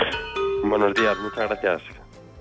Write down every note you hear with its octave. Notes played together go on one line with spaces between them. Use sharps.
A4 A#5 F#6 D#7 F#7 G7
G4 D#6
C#6 E6 F6 G6 A6
D5 F#5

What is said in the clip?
Buenos días, muchas gracias.